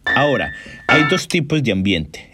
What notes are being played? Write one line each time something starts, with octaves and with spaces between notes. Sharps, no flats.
A6 A#6
E6 F6 A6 C#7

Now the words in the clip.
Ahora, hay dos tipos de ambiente.